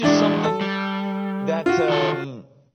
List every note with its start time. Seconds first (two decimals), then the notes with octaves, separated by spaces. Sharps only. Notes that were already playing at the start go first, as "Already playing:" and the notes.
0.03 A2 E3 G#3 D4 D5
0.44 A4
0.61 G3
1.66 F4 F#4
1.89 D#3 A4